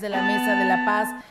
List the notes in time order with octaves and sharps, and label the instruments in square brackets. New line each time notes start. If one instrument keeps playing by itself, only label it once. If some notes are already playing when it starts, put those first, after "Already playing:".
[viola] B3 A5